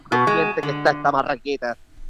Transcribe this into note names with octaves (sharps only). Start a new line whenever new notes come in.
B2
G#3
D3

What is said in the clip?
crujiente que está esta marraqueta.